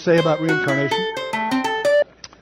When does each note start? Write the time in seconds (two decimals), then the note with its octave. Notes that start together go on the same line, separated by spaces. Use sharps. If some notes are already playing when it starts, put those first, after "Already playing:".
0.18 C5
0.49 F#4
0.68 E4
0.91 A4
1.17 C5
1.33 A3
1.51 C4
1.64 A4
1.85 D5